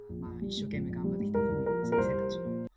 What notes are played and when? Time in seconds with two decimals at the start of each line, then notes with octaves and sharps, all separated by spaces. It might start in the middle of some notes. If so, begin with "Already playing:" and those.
Already playing: G#4
0.09 A#1
0.26 A#1
0.42 G3
0.57 G#2
0.72 A#1
0.89 A#1
1.04 G3
1.20 G#2
1.34 C2 A#4
1.50 C2
1.66 F3 A#4
1.83 A#2
1.92 A#4
1.97 C2 C5
2.14 C2
2.30 F3
2.45 A#2